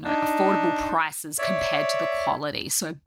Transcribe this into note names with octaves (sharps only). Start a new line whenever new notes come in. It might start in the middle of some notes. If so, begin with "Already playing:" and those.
D4 D#4
C#5 D5 E5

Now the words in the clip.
know affordable prices compared to the quality. So